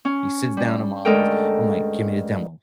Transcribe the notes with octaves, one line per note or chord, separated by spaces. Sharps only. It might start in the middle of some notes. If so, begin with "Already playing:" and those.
C#4
G3
D2 G2 G#3 A4 A#4 G5